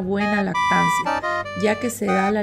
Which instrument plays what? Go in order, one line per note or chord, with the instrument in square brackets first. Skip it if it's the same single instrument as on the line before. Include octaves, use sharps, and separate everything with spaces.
[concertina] D#5 G#5
B5 D6
C#4 D#4 D5 A5
F4 D#5
D5
F#5 G5 D#6